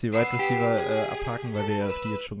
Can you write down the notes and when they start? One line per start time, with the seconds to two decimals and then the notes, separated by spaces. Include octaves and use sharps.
0.11 B3 E6 C7
0.39 G4
0.75 G#4
1.56 A4
1.84 B4 E6